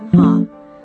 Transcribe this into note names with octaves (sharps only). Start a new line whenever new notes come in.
F3 A3 C#4